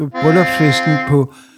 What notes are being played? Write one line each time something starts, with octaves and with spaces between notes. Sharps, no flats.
C4 F4